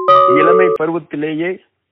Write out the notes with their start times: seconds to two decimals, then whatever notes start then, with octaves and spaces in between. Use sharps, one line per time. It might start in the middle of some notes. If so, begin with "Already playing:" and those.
Already playing: F#4 C6
0.08 C#5 D#6
0.15 D6
0.28 F#4
0.41 D6
0.47 A4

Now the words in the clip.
இளமை பருவத்திலேயே